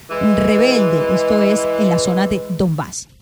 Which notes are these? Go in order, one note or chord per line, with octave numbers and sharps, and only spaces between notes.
E3 G#3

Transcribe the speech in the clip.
rebelde, esto es en la zona de Donbass.